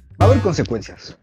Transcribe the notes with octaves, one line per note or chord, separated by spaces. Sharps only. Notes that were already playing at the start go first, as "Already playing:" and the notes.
G2